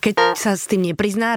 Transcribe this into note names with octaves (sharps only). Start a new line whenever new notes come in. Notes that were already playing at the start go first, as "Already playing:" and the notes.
F3 A#4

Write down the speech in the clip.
keď sa s tým neprizná,